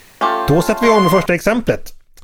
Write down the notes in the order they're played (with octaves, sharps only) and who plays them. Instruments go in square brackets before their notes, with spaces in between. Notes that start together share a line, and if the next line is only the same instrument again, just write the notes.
[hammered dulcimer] A3 F4 C5 [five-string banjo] C#4 G4
[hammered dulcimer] G#3 C#5 [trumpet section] C6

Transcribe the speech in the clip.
Då sätter vi igång med första exemplet.